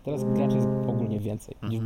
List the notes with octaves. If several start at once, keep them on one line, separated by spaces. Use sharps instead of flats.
C3 G#3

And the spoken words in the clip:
Teraz graczy jest ogólnie więcej niż Mhm.